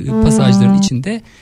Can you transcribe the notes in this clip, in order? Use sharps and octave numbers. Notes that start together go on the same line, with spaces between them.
A3
G3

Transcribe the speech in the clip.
e, pasajların içinde